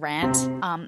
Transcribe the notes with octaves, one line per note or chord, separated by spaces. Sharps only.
C3 C4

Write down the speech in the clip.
rant um,